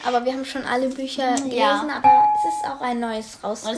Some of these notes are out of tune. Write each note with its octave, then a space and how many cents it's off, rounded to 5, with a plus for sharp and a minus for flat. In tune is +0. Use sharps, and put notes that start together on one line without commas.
G#5 +25